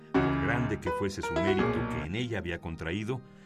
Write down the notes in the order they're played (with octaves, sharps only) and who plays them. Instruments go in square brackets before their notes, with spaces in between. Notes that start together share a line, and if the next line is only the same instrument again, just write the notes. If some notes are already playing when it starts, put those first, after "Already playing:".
[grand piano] C#2 C#3 E3 F#4
B4
A#4
E4
F#4
B1 A#2 G#4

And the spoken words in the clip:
por grande que fuese su mérito que en ella había contraído,